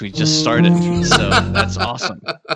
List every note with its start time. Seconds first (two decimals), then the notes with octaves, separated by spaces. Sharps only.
0.15 D#3
0.57 F3
0.96 F#1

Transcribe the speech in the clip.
We just started. So that's awesome.